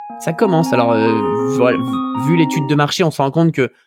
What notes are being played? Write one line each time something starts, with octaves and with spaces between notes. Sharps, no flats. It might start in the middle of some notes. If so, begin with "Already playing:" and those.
Already playing: G#5
A#3
A#3
C4 A#5
C4
G#5
C4 A#5
C4
A#5
G#4 C6
G#4
C4
C4
C4 C#6
C4
D#6
C4
A#5
C4
D#4 A#5
G4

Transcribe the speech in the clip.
Ça commence. Alors, euh, vu l'étude de marché, on se rend compte que